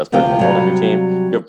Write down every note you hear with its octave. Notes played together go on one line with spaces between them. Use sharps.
D2 C3 F3 F5 G5
C3 F#3 G3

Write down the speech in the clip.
best players in the world on your team. You have